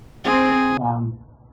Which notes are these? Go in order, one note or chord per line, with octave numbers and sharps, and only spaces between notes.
C4 G#4